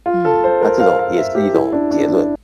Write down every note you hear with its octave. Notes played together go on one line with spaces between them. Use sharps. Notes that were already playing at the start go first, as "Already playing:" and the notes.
F4
A4
C5
A#4
F5
F5
E5
G4
E4
D4
D4
E4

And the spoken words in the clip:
嗯，那这种也是一种结论。